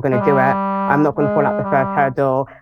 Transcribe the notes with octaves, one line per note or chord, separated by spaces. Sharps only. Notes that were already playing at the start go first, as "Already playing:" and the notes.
G#3
G3
G#3
G3